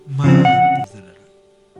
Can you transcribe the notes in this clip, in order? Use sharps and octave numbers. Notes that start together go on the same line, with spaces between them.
C#3 F3 C4
F#5